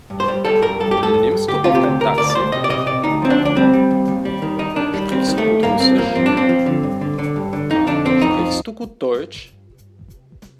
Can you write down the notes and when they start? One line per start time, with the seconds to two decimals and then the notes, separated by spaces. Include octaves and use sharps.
0.10 G2
0.20 C5
0.28 G3
0.45 G3 A4
0.62 G2 A#4
0.80 G2 A4
0.91 G4
0.97 G2
1.03 A4
1.14 G2
1.31 G2
1.48 D2 G4
1.64 C3 F4
1.75 G4
1.83 D2
2.00 D2 A#4
2.18 D2 D5
2.30 D5
2.35 D2 C5
2.52 C3 D#5
2.64 D5
2.70 C3 D#5
2.86 C3 D5
3.04 D2 D#4
3.22 F3 C4
3.30 D4
3.39 D2
3.45 D4
3.55 G3 C4
3.73 G3
3.91 D#2
4.08 D#2
4.25 G3
4.42 D#3
4.59 D#3 D#4
4.76 D#3 D4
4.94 G3
5.11 D#2 C4
5.28 D#3
5.38 A3
5.45 D#2
5.63 G2 A#3
5.80 G2 C4
5.98 F3 A#3
6.15 G2 C4
6.26 D4
6.32 F3 C4
6.49 F3
6.66 D3
6.83 G2
7.01 D3
7.19 D3
7.36 G2
7.53 D3
7.70 F2 D#4
7.87 D3 D4
8.05 F3 C4
8.21 F2 D#4
8.39 F3